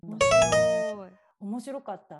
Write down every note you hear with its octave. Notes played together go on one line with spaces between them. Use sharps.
C#5
E5
G#5
D#5